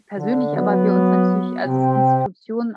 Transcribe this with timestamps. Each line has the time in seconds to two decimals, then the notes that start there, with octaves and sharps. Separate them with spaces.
0.18 D3
0.55 F#3 B3 F#4
1.64 C3 G5